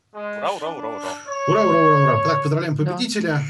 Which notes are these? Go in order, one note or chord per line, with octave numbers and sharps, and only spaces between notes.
G#3
D4
C#5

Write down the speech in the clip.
Ура, ура, ура, ура. Ура, ура, ура, ура. Так, поздравляем победителя.